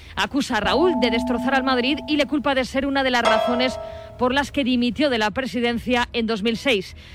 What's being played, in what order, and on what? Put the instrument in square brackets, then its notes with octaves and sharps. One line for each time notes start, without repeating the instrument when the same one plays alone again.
[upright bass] B3 [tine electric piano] E5 G#5 A5
[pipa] G#3 A#3 E5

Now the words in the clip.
Acusa a Raúl de destrozar al Madrid y le culpa de ser una de las razones por las que dimitió de la presidencia en 2006.